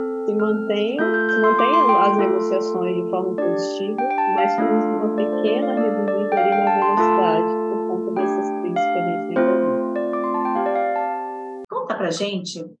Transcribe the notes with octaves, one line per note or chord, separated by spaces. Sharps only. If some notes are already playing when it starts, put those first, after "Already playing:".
Already playing: C4 A4
F6
A3 F4 A4 G6
G6
G6
C6
D6
C6
G5
A3 F4 A4
D4 G4 D5
G5
G5
A5
F5
A3 D4 F4 A4
D5
C5
D5
F5
D4 A4 D5
D5
G5
F5
G5
A5
C6
A3 F4 A4 A5
A3 D4 G4 G5
F5
A3 C4 F4 C5
D5
D6
C6
A5
G5
C4 G4 F5
D5
F5
A5